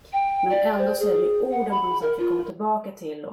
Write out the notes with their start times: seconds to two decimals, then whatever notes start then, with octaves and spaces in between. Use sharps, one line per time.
0.13 G5
0.50 D5
0.78 C5
1.00 G#4
1.51 F#5
1.71 B5
2.02 A#4
2.19 F4